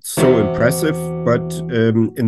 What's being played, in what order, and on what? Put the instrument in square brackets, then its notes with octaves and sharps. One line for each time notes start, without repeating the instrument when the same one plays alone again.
[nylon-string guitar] E2 E3 D#5 [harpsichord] C3 [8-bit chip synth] D#3 F#3 G3 [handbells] F#4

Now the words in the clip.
so impressive, but in